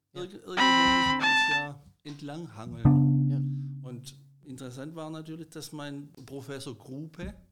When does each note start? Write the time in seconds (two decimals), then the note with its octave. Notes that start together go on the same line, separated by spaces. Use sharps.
0.57 C4 B5
1.21 A5
2.85 C#3 B3 D4